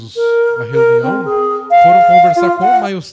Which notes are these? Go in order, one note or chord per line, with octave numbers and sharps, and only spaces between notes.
A#4
A#4
C4
G#4
F5
F4
F#5